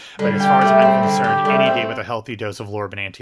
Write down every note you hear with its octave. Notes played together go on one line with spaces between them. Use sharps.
D3 G3
G4
A3
C4
D3
G4
G3 A3
C4